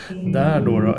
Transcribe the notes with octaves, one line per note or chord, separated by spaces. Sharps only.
F#3
D#3
G2
G#3
F3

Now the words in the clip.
där då. då.